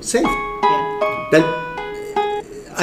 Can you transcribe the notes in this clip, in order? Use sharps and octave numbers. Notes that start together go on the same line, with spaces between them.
G#4 C#6
G#4 B5
D#5 C#6
B4
G#4
G#4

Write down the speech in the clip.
saved. Yeah. Then uh,